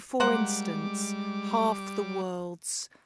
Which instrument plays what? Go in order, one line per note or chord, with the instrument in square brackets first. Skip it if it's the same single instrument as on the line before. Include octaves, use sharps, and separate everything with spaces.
[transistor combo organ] G3 D6 [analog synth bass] G#3 [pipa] A#3 C5 F#5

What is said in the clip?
for instance, half the world's